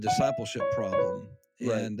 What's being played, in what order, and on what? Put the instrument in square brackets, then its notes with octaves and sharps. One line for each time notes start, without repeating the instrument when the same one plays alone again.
[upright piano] F#5
E5
C#5
C#5
B4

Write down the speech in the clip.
discipleship problem. Right. And